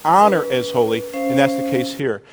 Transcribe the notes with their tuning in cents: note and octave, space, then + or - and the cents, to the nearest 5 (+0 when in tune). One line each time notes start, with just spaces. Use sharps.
C#4 +40 B4 -20
C#4 +0 C5 +0 F5 -20